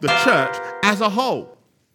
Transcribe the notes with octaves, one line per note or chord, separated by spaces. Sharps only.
B3 F4 G4 A#4 C5 F5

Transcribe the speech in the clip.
the church as a whole.